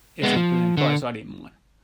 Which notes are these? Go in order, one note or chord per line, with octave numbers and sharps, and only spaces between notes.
G#3 B3
F3
D3